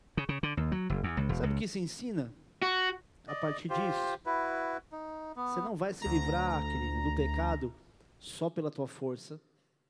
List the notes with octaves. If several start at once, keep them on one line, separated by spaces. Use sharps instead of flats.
C#3
C#3
D3
D#2
F#3
F#1
E2
C#2
E1
C#2
F#4
D5 D#5
F4 G4 C5
E4 F#4 B4
D#4
B3
D2 A#5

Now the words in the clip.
Sabe o que isso ensina? A partir disso, você não vai se livrar, querido, do pecado só pela tua força.